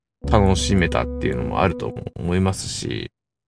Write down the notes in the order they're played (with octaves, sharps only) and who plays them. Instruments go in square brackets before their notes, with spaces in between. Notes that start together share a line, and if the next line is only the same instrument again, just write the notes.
[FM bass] C#2 [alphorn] B3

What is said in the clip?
楽しめたっていうのもあると思いますし、